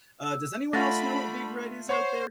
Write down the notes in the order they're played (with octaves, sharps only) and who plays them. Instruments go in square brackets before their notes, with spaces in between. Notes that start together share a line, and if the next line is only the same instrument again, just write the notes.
[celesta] E6
[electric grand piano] A3 F4 [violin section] D4 B5 [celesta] F#5 A6 A#6
[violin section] C5 [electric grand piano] C#5 [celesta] F#5 C#6